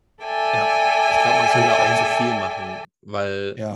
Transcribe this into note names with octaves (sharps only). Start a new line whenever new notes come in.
A4 D5 E5 G5 G#5